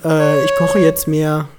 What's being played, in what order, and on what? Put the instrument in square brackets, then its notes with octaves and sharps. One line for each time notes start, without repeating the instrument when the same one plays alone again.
[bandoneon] C#5